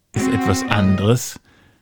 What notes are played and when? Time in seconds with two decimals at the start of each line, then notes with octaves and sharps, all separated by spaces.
0.18 C4 F#4
0.69 A2 D#5